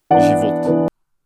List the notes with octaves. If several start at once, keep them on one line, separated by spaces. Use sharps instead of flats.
E3 B3 D4 D5 F#5
E3 B3 D4